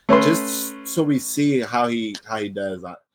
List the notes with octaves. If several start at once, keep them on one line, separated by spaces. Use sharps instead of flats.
A3 C#4 B4 C6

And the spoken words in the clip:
just so we see how he how he does. I,